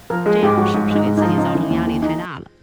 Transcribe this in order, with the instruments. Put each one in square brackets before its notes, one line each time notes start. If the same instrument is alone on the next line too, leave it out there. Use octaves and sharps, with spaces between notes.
[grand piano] F3 [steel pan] A#4
[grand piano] G#3 [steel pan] G#4
[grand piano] G#2 [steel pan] G4
[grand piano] F3 [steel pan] F#4
[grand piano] G#2
[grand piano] G#3 [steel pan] D#4
[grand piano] G#2
[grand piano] F3 [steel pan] D#4
[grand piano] C#3 [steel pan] D#4
[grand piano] E3
D#2
E3
[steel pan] D#4